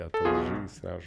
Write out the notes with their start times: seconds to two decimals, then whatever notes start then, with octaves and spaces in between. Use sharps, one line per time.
0.14 A4
0.25 B1 B2 F4 G#4